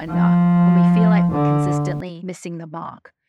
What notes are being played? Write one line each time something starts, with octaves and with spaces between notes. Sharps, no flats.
F3
D3